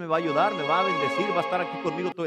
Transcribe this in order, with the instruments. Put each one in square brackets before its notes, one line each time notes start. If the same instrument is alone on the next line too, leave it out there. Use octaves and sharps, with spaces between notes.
[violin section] A#3 C#4 G#4 C#5 C#6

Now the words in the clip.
me va a ayudar, me va a bendecir, va a estar aquí conmigo todo